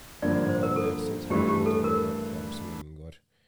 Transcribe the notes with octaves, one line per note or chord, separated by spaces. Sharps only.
G2 D3 F3 A#3 D5
D5
C5
A#4
A4
G2 E3 A3 G4
G4
A4
A#4